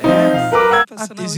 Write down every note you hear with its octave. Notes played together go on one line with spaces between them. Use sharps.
F3 C4 D#4
F5
A#4 B4 A#5 D6
F5 F#5 E6 G#6